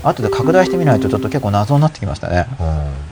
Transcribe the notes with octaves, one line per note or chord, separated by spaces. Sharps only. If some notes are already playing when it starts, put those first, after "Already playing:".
G4
C4
G4
C4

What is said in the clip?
後で拡大してみないとちょっと結構謎になってきましたね、うん、